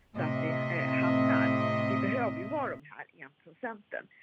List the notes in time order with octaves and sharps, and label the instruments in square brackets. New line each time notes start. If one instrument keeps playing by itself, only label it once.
[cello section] A2 C3 D#5 E5